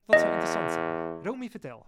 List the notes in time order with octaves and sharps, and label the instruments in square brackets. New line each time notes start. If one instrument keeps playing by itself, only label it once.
[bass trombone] E2 [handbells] D#5